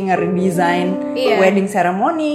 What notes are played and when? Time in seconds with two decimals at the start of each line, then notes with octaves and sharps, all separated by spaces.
0.17 G2 D3 F3 G#4
0.52 C4 D4
1.25 G#4 A#4 F5